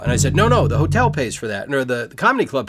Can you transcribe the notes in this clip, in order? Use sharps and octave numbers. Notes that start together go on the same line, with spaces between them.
F#1 D3